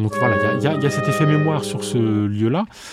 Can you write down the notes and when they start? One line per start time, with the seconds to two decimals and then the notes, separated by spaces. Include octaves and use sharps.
0.11 G#2 G3 C#5
0.72 D#5